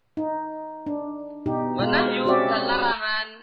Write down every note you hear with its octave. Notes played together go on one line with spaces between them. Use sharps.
D#4
D4
B2 D#4 G4
B2 G#3 F4
C4 C#4 F#4 G4 D5 E5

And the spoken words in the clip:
Wanahyu dan larangan